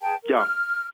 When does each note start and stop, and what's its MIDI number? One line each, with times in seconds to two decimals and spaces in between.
0.01 0.14 68
0.01 0.14 71
0.01 0.14 79
0.01 0.14 81
0.21 0.33 70
0.36 0.88 89